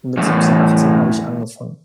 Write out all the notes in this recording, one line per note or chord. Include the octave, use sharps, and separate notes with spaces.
E2 A2